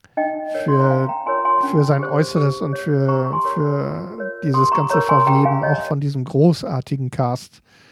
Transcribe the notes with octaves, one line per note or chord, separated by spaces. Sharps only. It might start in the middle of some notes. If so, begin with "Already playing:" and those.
D#4 D#5 G5
A#4 C#5
C6
A#5
C#4 F5 G#5
G5 A#5
F4 A#4 C#5 G#5 C6
G#5 C6
C#4
G4 C5
G4
C#5
G4 A#5 C#6
C#6
G#5 C6
A#4 C#5
F4
A#4 C#5
G4 C6 D#6
A#5 C#6
A#4 C#5 A#5 C#6
G#5 C6
G4 G5 A#5
F5 G#5
C#5 D#5